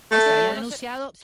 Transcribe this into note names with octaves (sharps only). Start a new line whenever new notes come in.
A3